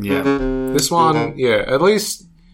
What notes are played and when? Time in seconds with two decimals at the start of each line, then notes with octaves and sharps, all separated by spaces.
0.09 C#3
0.24 C#3
0.39 C3
0.98 B2
1.14 A#2